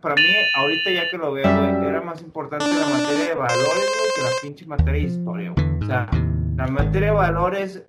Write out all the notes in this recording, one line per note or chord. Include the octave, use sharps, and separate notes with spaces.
A6 D#7 F7 F#7
F#2 G3 E5
D4
C5
D#2
F3
E2 D3 E3
G#2
D#2 A2 C3
G#1 D#3